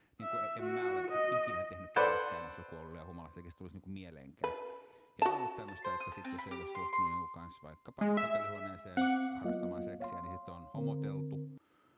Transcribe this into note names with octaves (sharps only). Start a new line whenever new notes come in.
E5
F#4
D#5
A4 B4 C5 D5 F#5 B5
B4
F#4 A5
A5
C5
D#6
A5
C4
B5
G4
C6
C6
G#3
E5
C4 F5 F#5 D6
F#3 A#3 B3 F4 D#5 F5
C#5 F5 C6
D3 C4 A#4